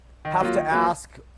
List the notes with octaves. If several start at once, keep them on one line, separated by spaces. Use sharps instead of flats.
D#3
F#3 A#3 F4
D#3
F#3 A#3 F4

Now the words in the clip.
have to ask